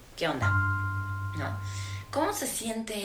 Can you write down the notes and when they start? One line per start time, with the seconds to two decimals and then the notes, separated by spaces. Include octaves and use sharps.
0.42 G2 C6 F6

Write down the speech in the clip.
qué onda, ¿no? ¿Cómo se siente